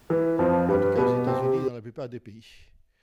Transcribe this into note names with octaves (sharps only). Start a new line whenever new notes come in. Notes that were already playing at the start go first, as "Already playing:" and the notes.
E3 B4
F2 F3 C5
G2 G3 B4
B2 B3 G4
C3 C4